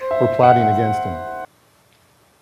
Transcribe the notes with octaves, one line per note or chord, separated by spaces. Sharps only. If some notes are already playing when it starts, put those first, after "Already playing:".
Already playing: C5
E5
F#5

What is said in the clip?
were plotting against him.